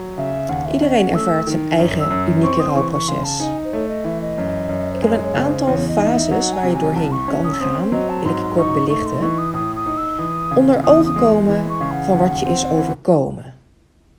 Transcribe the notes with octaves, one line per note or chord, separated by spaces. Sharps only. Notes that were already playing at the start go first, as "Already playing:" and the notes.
Already playing: F#3
C#3 E5
D#2 F#5
E5
C#4 D#5
F#5
A3 E6
D#3
F#2
E6
F#2
C4 C#6
D#6
C6
E3 C#6
C#6
C#3 C6
A5
D#4 G#5
C5
A3 C#5
D#5
E3 E5
D#5
F#2
F#2
C5
G#3 C#5
C#5
C#3
C5
E2 C#5
D#5
D#4
E5
F#3 F#5
G#5
C3
G#5
C2 A5
C#6
C#4
D#6
E6
C4 D#6
F#3 D#5
A5
G#2 C6
D#4 C#6
A3 C#6
C6
E3 C#6
D#6
A2 D#6
D#6
D#4
E6
E3 D#6
C#3
E2 D#6
D#6
G#3
E3
C#6
C#3
F#5
D#2
C4
E3